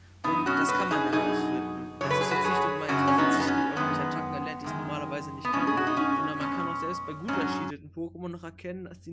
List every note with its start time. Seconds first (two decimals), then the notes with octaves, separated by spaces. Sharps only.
0.24 B2 F#3 B3 D#4
0.46 C#4 F#4
0.68 F#4 B4
0.80 F#4
0.91 D#4 G#4
1.12 B2 F#3 D#4 G#4
2.01 F#2 C#3 F#3 C#5
2.10 B4
2.21 G#4
2.31 F#4 B4
2.44 G#4 C#5
2.88 F#2 C#3 F#3 C#4 F#4
3.07 C#4
3.18 B3 D#4
3.40 B3
3.47 C#4
3.76 F#2 D#3 G#3 B3
4.64 F#2 D#3 G#3
5.45 B3
5.53 B2 G#3 C#4
5.67 G#4
5.77 F#4
5.87 D#4
5.97 C#4
6.40 B2 G#3 C#4
7.28 G#2 F#3 C#4